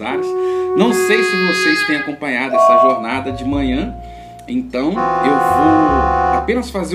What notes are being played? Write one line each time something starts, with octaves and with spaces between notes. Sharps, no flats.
F#4
G#4
D#5 E5 F#5 C#6
F5
E3 B3 C4 F4 F#4